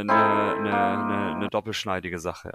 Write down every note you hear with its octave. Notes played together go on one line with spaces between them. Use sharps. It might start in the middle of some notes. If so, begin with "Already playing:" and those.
C4 D#4 E4 A4
A#3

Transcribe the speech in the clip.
eine, eine, eine doppelschneidige Sache.